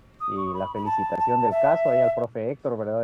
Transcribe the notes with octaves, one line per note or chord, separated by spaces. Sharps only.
D#6
C#6
B5
B5
A5
A5
E5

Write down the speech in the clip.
y la felicitación del caso ahí al profe Héctor, ¿verdad?